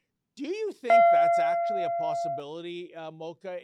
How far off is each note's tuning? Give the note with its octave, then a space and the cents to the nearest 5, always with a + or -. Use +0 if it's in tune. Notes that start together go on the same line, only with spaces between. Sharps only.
F5 -35